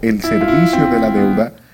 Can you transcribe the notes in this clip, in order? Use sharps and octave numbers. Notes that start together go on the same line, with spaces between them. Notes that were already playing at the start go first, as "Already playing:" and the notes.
E4
F4
E4
C4
B3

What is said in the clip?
el servicio de la deuda